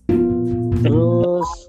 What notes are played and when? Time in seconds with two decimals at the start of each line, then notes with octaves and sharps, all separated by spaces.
0.09 B3 F4
0.30 A#2
0.51 A#2
0.72 A#2
0.93 A#2